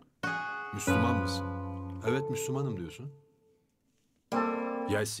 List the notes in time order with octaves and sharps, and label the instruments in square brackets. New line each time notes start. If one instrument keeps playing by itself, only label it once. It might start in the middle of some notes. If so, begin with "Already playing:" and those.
[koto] F#4 G#4
[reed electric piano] F#2 C#4 [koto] F3 B4
[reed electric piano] A4
[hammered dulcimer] G3 C4 A4 [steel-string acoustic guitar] A#3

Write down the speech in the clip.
Müslüman mısın? Evet Müslümanım diyorsun. Yes